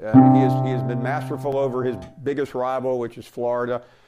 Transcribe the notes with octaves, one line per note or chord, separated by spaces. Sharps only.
C3 C4 D4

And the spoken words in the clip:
I mean, he has, he has been masterful over his biggest rival, which is Florida.